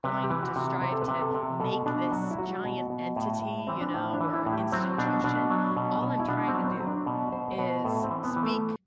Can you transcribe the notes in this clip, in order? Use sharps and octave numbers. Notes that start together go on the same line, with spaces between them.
C3 B4
G4
E3
F#4
C3
C3 C5
A4
B4
C3
A4
C3
B2 A4
B2 D4
F#3 F#4
E4
F#3 F#4
B2
B2
A2
A2
E3 C4
D4
A2 E4
D4
E3
E4
A2
G4
F#3 C4
B2 D4
B2 D4
F#3
B2
B2
E4
B2 D4
C4
F#3
C4
F#3
D4
B2
B2 C5
C5
B2 B4
A2 A4
C4
E3
B3
E3
A3